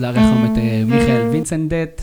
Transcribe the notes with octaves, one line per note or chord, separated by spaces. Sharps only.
A3
A#3